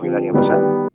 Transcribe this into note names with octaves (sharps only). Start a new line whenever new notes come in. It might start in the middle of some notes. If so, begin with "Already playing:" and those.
Already playing: D3 F3 C4
D#3 G3 B3 D#4